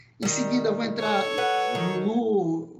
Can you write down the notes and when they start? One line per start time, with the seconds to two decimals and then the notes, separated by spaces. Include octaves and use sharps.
0.23 D#3 G3
0.99 A4 C#5
1.38 B4 F#5
1.75 D#3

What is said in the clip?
Em seguida, vou entrar no.